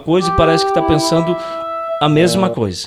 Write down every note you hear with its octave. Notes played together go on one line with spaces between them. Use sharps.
G4
E4
E5
A#2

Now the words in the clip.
coisa e parece que está pensando a mesma coisa.